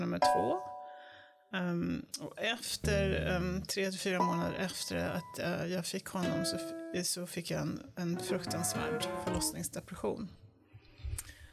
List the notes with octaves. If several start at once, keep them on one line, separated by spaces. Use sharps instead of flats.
C#5 D5 F#5 A5 B5
D#2
B5
E4 E5
F#3 F#4
F3
G#2 E4
D#3 A#3
F3 F#3
D#4 A4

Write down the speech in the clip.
nummer två. Um, och efter, um, tre till fyra månader efter att uh, jag fick honom så, så fick jag en, en fruktansvärd förlossningsdepression.